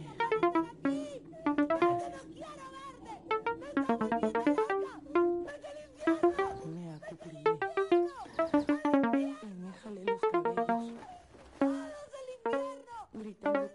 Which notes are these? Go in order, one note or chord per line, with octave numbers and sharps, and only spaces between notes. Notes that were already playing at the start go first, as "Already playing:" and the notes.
A#4
A4
F4
E4
C#4
D4
D4
E4
F4
A4
A#4
C#4
A#3
A3
A#3
A3
A#3
D4
A4
G4
F4
E4
F4
G4
A4
G4
G4
F4
E4
D4
D4
D4
C#4
A#3
C#4
A#4
A4
F4
A#3
A#3
A#3
C#4
A#3
C#4
D4
C#4